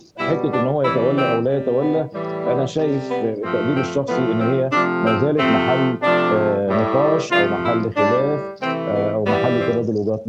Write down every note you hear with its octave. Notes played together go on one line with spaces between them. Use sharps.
B2 G3 E4
D4
C3 E3 G3 E4
C4
C3 G3
B3
A2 E3 G3
B3
C3 G3
B3
G2 F3 A3 C4
C4
A2 F3 A3 B3
C4
C3 F3 A3 D4
C4
C3 F3 A3 C4
C3 F3 A3 D4
A2 G3
C3 F3 A3 F4
E4
A2 G3 D4
C3 E3 A3 C4
B3
G2 E3 G3 B3
C4